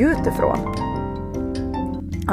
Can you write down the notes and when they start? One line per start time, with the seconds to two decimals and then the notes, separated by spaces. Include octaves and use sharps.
0.13 F#2 D#3 G3 C4 A#5
0.26 A#5
0.40 A#5
0.53 G2 D#3 A3 D4
0.66 C6
0.81 A#5
0.94 C3 G3 C4
1.34 C3 G3 C4
1.74 C3 F#3 C4 A5